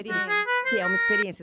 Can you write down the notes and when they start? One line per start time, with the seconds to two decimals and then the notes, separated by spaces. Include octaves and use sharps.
0.10 F#4
0.28 G#4
0.46 B4
0.65 C5
0.83 A#4